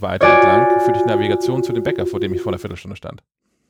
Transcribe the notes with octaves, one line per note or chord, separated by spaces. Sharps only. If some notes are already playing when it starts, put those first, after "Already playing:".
F4 F#4 C#5 D5 G#5